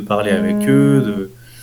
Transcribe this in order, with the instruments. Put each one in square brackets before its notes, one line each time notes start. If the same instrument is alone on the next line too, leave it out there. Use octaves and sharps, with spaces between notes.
[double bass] G#3